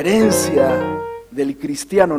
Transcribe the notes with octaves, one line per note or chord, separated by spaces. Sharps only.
F#2 D#3 F#3 C#5
C5
C#5
F#2 D#3 F#3 C5
C5
A#4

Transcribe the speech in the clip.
herencia del cristiano,